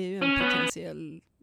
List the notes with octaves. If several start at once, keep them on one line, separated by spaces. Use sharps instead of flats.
C#4
B3